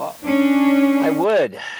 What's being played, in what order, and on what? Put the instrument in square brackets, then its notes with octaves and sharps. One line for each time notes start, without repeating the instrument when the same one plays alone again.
[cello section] C#4 D4